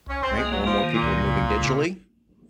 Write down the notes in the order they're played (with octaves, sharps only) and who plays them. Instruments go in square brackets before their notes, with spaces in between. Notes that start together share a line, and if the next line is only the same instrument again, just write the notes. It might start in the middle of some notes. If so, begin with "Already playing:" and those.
[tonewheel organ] C2 [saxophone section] C#4
[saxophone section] C4
[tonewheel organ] C2
[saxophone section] G#3
[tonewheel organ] A#3
[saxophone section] F#3
[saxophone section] F3 [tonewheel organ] A#3
[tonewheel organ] D#3
[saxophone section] A#2
[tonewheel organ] C#2
C#3
C#2
C#3